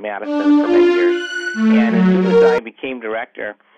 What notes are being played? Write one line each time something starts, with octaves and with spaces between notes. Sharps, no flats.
D4
F4
F#6
A3
F#3
A#4